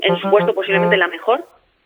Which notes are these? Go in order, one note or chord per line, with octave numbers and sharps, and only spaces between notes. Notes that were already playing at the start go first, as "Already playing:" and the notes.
F3
G3
F3
F3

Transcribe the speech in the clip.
en su puesto posiblemente la mejor.